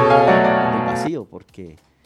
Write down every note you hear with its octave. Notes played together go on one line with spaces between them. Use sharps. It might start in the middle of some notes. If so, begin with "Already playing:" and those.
Already playing: B2 A4 C#5
F5 G#5
F#3 A3 D5 F#5
D5 F#5
B2